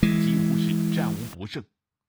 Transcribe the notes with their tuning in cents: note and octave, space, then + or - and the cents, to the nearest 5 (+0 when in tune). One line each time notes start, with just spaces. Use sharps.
E3 +0 G#3 +10